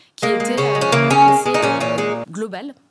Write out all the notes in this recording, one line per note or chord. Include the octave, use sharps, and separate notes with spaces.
G#3 A#3
G#3
C#3 C#4
G#3
C#4
C#3 A#3
C#3 C#4
G#3
G#3
D#4
A#2 C#4
A#2 C#4
G#3 D#4